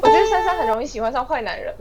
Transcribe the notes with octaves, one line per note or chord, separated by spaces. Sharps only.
A4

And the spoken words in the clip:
我觉得珊珊很容易喜欢上坏男人。